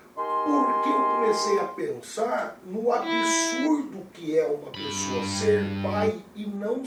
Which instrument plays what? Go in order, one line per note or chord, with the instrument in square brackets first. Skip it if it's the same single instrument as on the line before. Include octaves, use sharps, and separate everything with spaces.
[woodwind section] D#4 G4 A#4 G#5 C6
[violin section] E4
[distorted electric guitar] G2 B5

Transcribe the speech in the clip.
Porque eu comecei a pensar no absurdo que é uma pessoa ser pai e não